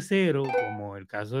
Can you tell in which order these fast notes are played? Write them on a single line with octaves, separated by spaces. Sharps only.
A5 G5 B4 F#5